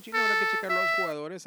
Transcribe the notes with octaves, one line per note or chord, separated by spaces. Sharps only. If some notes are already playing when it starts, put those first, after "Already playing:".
A4
E5